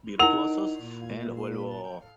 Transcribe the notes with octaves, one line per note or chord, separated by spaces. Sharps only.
D#4 E4 A#4 F#5 F7
A#2